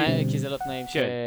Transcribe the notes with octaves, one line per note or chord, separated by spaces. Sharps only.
B2 D3 G3 C4
F#5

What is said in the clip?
תנאי- כי זה לא תנאים כן.